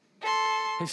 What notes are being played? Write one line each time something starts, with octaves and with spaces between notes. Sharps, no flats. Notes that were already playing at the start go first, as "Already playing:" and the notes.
A4 C6